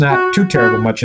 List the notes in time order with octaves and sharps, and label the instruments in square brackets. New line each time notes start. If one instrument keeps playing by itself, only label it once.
[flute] F#4
F#4